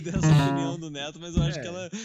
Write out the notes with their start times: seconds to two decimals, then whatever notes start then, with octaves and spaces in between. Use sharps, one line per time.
0.16 E3
0.23 D#3
0.31 D3
0.38 C#3
1.37 D3